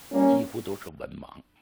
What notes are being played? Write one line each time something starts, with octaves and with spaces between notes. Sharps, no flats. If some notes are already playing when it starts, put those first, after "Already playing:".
A#2 G3 A#3 C#4